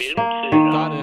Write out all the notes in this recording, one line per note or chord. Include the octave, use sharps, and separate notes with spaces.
A#3
D#3